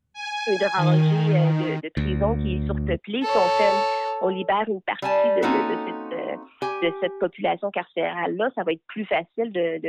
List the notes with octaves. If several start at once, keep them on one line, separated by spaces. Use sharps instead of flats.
G#5
D#3
D2
A4 C#5
G3 G#5 A5
A#3 C4 C#4 D#4 F#4 A4
G4 G#5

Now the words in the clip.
une rangée euh, de, de prison qui est surpeuplée, si on fait on libère une partie de, de, cette de cette population carcérale-là, ça va être plus facile